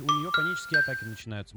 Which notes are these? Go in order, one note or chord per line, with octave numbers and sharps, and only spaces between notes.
D6
F6
G6